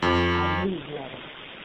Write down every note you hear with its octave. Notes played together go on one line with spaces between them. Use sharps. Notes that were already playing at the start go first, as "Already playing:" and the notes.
F2